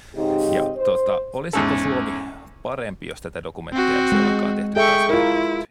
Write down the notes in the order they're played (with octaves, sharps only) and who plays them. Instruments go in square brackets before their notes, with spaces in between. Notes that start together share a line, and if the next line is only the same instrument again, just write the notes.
[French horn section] G#2 C#3 C4 D#4 G4 D#5
C5
[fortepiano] E2 G#2 A4 [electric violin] C#4
[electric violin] C4 F#4
[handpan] G#3
[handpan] G#4 A4 E5 [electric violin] G5 C#6
[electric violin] E4 [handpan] F4 A#4